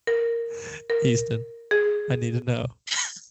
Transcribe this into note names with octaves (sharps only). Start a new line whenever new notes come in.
A#4
A#4
G#4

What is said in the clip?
Easton, I need to know.